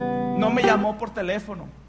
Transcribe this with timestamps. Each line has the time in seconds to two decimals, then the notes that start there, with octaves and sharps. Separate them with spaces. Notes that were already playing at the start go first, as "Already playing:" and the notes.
Already playing: C#3 E3 G3 B3
0.64 G4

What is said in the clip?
no me llamó por teléfono.